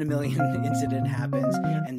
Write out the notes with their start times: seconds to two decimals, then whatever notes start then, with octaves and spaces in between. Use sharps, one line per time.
0.09 C3
0.24 C3
0.39 C4 F5
0.55 A#2
0.71 C4
0.87 A#2
1.02 C#3
1.18 C#3
1.33 C4 C#5
1.43 D#5
1.49 F#3 F5
1.64 D#3 F5